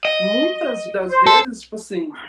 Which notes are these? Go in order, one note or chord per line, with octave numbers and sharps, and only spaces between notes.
D#5
C5
A4